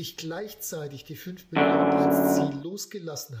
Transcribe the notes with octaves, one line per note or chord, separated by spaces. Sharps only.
F#2 D3